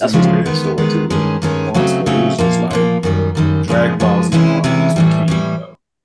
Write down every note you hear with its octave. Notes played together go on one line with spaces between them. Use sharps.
C#3 F3 G#3
D#3 G#3 B3
D#3 G#3 B3
G2 D#3 G#3 C#4
G2 D#3 G#3 C#4
C#3 F#3 A3 C4
C#3 F#3 A3 C4
A#2 F3 A#3
A#2 F3 A#3
F#2 D#3 G3
F#2 D#3 G3
F#2 C#3 F3 G#3
F#2 C#3 F3 G#3
C3 E3 G#3 C#4 E4
C3 E3 G#3 C#4 E4
A2 E3 G3
A2 E3 G3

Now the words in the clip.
That's a weird ass story too. But... Once, but it was just like Dragon Ball Z and One Piece were king though.